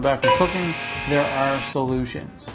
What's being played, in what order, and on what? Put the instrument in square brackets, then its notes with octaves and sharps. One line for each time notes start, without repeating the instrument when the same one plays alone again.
[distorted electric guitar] C#3 A#3 [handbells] C5 B5